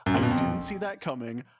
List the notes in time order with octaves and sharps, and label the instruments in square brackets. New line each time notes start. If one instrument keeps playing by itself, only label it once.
[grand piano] F#2
A#2
B2
F2